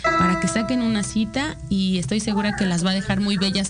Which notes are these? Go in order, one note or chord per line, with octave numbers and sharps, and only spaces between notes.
E4 E5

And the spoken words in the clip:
para que saquen una cita y estoy segura que las va a dejar muy bellas